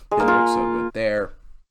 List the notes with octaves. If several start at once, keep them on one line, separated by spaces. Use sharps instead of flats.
G#3
A#3
F4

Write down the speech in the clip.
Didn't look so good there.